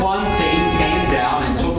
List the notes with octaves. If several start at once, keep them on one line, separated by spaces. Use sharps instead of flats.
F#4 G#4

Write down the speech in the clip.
one thing came down and took